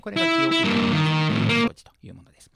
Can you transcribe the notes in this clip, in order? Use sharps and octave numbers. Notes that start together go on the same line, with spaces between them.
E4
E4
G2 A#3
D#3
A2 D#3
A#3